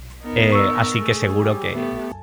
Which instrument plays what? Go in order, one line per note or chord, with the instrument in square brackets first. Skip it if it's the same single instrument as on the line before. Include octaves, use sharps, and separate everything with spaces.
[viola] B3 A#4 [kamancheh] D#4
[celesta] C#6 E6
[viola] A3 [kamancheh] G#4
[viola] G3
[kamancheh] A3 G4 [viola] B3